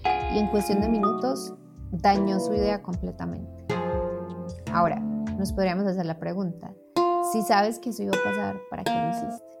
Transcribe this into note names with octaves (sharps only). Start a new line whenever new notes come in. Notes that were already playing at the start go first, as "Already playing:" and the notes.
F4 G#4 F#5 G#5
F#3 A3 D#4
F#4 D#6
A#2 E3
F#2 F3 G#4
D2
F4
B4
A#3